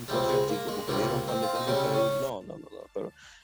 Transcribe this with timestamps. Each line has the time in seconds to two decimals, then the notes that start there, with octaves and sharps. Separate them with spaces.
0.08 C#2 C3 G3 C4
0.28 G#3
0.48 A#3
0.68 G#3
0.88 C#2 C3 G3 A#3
1.28 C4
1.42 F4
1.55 D#4
1.67 C#2 C3 G3 C#4
1.94 C#4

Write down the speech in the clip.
un conciertico, porque dieron un par de cositas ahí. No, no, no, no, pero